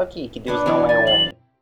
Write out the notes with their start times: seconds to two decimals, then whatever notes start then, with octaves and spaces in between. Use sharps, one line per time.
0.47 D4 B4 C#5
0.66 E3 F#3 D5
0.89 G#5 A6
1.07 F5 F#7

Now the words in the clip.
aqui, que Deus não é homem.